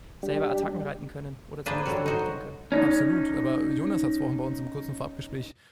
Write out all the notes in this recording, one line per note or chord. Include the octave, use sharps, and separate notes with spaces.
G3 D4 G4
A#3 D4 G#4 B4 C5
D3 F#3 G3 F#4
D#4 F#4 C5
C#4 D#4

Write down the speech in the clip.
selber Attacken reiten können oder zumindest immer mitgehen können. Absolut, aber Jonas hat es vorhin bei uns im kurzen Vorabgespräch